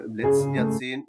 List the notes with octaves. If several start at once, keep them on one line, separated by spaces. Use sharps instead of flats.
C#3 G#4
C#3
A3